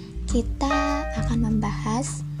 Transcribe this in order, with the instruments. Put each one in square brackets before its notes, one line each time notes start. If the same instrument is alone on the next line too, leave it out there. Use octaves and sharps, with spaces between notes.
[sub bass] A#1
[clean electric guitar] D#5 G5